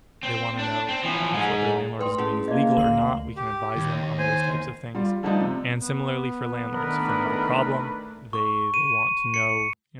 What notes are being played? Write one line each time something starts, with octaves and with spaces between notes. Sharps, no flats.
C4
D4
C4
E3 F3
G#2 G#3
A3 A#4 B4 G5 C6
C#4 E4 G#4
A#3 D5 D#5
D2 A3 A#4 C7 F#7
G4
D#2
C5 G#5
G3 F4
D3 F3 G3 A3 D4 D#4
C3
B3
D#3 A3 D4 A#4 B4 B5
C#6
D#7
C#7